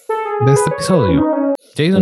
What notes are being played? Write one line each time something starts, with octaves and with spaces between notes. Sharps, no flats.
A4
G#4
G#4
B4
C#5
B4
C#4
D#4
C#4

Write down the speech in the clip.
de este episodio? Jason.